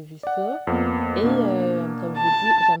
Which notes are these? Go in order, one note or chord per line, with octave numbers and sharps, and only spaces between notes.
D5 F#5
F2 A#3 B3
B2 A#3 D4
A5